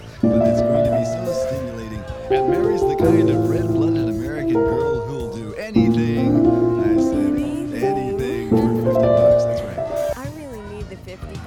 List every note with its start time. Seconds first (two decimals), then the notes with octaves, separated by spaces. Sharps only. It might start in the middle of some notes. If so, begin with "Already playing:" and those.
0.23 A#2 D5
0.40 E5
0.58 D5
0.74 E5
0.92 E5
1.26 C5
2.30 G4
2.48 F4
2.65 A4
2.81 G4
2.99 A2 E3 F4
3.34 F4
3.69 E4
4.37 E4
4.55 A#4
4.72 A#4
5.76 A#2
6.17 C4
6.26 D4
6.35 E4
6.45 F4
6.61 F4
6.79 E4
6.96 C4
7.13 D4
7.82 G4
8.51 A#2 A4
8.86 C5
8.95 E5
9.03 D5
9.21 D5
9.78 E5
9.90 D5